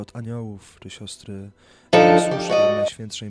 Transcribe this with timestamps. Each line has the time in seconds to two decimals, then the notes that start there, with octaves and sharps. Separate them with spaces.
1.93 D3 F3 D4 D#4 A4
2.31 G4
2.49 F#4 D5 D#5